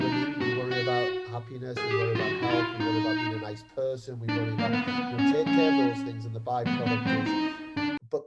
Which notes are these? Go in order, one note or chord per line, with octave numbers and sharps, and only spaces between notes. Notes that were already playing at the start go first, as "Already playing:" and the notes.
D#4
D4
F#4
F#4
G#4
G4
F4
F#4
E4
F4
D#4
D4
A#3
B3
B3
C#4
C#4
B3
B3
C4
D#4
D4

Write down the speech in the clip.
winning. We worry about happiness. We worry about health. We worry about being a nice person. We worry about you know take care of those things and the byproduct is but